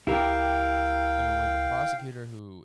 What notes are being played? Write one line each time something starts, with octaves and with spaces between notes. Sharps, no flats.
C#2 E4 G4 A#4 F5 G5